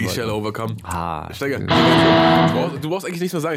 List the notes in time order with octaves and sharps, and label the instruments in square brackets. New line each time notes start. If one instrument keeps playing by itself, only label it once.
[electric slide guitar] E3 A#3 B3 E4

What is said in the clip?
We shall wollte. overcome. Ah, Steiger, Legende. Du brauchst, du brauchst eigentlich nichts mehr sagen.